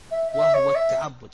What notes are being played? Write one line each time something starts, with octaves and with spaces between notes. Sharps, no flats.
E5
E5
C#5
E5